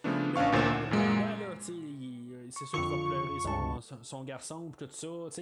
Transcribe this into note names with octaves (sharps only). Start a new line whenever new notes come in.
C#3 F3 A3 B3 D4
A1 C#4 D4 F5 C#6
D2 A#2 C5 C#5 E7
F#5
F#2 A#2 G#3
C#6
F2 D3 F4 C#6
C#2 G2 A5